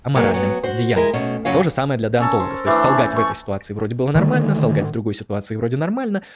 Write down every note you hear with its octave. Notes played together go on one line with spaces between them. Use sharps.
D2 F#3 A#3 B3 G#4
F#3 B3
F#4 C5
G#3 E4 A#4
B2 A3 C#4
F#2 C#3 F#3 C#4 F5
C#4 A4 A#4
C5
E3 A3 D4
C#4
C#6
D3 D#3 A3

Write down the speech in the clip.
аморальным деянием. То же самое для деонтологов. То есть солгать в этой ситуации вроде было нормально, солгать в другой ситуации вроде нормально,